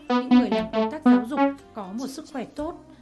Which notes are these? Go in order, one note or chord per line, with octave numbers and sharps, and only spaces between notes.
B3
B3
A3
A3
B3
C#4